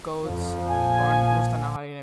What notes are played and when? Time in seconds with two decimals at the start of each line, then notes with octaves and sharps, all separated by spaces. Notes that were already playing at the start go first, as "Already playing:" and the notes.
0.25 F2 F3
0.68 A#1 G#5